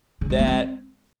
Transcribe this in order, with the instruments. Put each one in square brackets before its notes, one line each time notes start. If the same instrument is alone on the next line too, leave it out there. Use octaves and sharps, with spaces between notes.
[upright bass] C#3
G#3
B3
C4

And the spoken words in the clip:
that